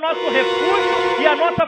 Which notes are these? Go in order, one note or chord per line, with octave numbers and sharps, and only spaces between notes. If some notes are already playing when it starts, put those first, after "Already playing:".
F4 F#4 A#4 B4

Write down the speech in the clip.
nosso refúgio e a nossa